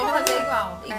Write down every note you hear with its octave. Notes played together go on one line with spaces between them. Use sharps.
G#4
A#5
E5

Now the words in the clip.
fazer igual. É.